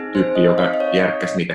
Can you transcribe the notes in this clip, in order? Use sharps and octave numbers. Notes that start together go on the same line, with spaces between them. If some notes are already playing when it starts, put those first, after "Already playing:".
Already playing: C4 D#4 G#4
C5
D#5
F5
D#5
C#5